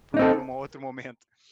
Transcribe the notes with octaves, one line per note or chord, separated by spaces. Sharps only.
C4 D4 D#4 A4